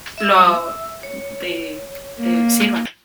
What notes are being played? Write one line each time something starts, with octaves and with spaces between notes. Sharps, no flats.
E5 E6
C#5
A#3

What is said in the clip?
lo, te, te sirvan.